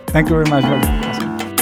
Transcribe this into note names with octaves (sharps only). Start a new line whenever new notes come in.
D#2
D2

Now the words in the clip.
Thank you very much, buddy. Awesome.